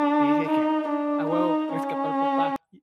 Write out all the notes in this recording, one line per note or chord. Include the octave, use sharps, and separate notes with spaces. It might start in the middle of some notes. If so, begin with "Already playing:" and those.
Already playing: D4
D#4
D4
D#4
C#4